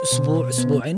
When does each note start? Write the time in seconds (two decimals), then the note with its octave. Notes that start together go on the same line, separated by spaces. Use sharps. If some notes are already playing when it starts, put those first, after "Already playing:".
Already playing: C5
0.12 B2
0.58 B3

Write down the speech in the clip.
أسبوع أسبوعين